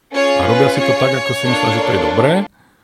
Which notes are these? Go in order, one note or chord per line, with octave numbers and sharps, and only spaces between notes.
C#4 F4 G#4 C#5
B4
C#5
A#3 D4 F4 A4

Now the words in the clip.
a robia si to tak, ako si myslel, že to je dobré